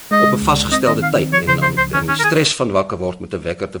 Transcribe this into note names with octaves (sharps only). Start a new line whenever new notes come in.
G#3 D#5
C#3
C#2
G#3
C4 D#5
D#3 D#5
D#3 F5
C4
F3 C#5
C#3 C5
C#3 C5
C#2 C5
D#3 C#4
D#3 C#4
A#4
D#3 G#4